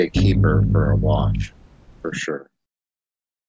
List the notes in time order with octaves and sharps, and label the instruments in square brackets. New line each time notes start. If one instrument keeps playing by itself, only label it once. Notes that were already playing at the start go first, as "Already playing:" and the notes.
[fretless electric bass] G#1 G2 C#4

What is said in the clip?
a keeper for a wash for sure.